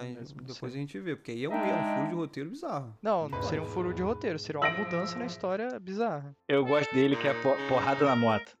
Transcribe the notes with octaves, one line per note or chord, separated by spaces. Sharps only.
G#3 D4 D#4 D#5 E5 G5
E2 G#2 B2 B4
F3 E5 D#6 E6 A#6 D7 F#7
A4
A#2 D#4
C#3
A#4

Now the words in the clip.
Aí, mesmo. depois sei. a gente vê, porque aí é um, é um furo de roteiro bizarro. Não, Não não seria um furo de roteiro, seria uma mudança na história bizarra. Eu gosto dele que é po- porrada na moto.